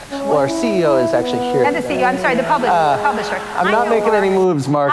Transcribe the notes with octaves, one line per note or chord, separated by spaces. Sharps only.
C#4
E4
E4
B3
F#3
E3
G#3
G#3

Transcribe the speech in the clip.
well, our CEO is actually here. And the today. CEO, I'm sorry, the publisher. Uh, the publisher. I'm not making Mark. any moves, Mark.